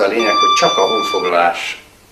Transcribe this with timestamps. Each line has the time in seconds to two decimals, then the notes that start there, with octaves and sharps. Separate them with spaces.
0.20 D6